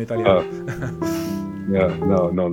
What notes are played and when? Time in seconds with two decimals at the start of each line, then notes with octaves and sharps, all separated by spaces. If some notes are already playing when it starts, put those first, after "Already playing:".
0.15 F4
0.26 F3 G4
0.51 F3
0.77 E2
1.01 G2 E4
1.26 G2
1.52 G2
1.77 E2 G4
2.02 E3 G#4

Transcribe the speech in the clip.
italiano. Uh, yeah, no, non,